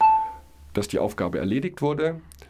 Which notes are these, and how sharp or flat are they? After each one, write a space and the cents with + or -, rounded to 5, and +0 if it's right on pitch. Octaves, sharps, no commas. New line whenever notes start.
A5 +0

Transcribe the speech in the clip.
Dass die Aufgabe erledigt wurde.